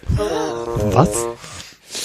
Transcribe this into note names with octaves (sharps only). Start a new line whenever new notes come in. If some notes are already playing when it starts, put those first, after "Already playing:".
G#3
E3
D#3
A#2
A#2
G#2
F#2
G#2
A#2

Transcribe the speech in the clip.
Was?